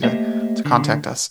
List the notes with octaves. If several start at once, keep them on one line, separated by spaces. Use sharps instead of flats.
A3 A#3 G4 C5 D#5 E5
D3